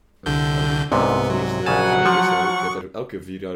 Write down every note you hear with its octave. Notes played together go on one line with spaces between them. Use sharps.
C2 D3 G6
C2 G#2 C3 B3
F#3
A#1 C#3 F#3 F#5 G#5 A5
F3 C#6